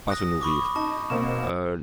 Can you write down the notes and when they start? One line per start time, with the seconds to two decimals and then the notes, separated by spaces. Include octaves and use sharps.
0.08 D#6 F#6 A#6
0.41 B5 C#6 D6
0.76 D#4 A5
1.10 B2 A#3 C4 E7